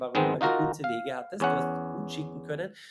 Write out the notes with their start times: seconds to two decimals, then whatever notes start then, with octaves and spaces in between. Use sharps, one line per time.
0.15 G#2 D#3 G#3 B3 C4
0.41 D#4 F4 F#4 A#4
0.84 F5
1.40 E2 C#4 F#5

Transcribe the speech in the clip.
Warum? Weil du kurze Wege hattest, du hast gut schicken können,